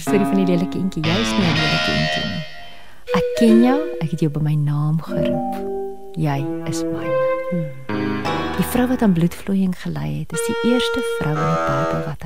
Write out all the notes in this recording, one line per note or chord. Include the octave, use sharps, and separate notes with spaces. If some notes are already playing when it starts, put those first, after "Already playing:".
C#3
A2
E2 A#2
D#5 F5
B4
D#5
F4
B4
G3 B3 F4 D5 D#5
G5
G4
E3
C5
G#2 C3
D#2 E3 E4 F#4
B3
A#4
E2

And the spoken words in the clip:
storie van die lelike eentjie, jy's nie 'n lelike eentjie nie. Ek ken jou, ek het jou by my naam geroep. Jy is myne. Hmm. Die vrou wat aan bloedvloeiing gelei het, is die eerste vrou in die Bybel wat